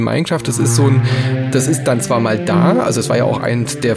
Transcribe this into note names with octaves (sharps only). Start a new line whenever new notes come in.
A#2
C3
D3
G3
F3
D3
C3
D3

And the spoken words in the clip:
Minecraft, das ist so ein, das ist dann zwar mal da, also es war ja auch eins der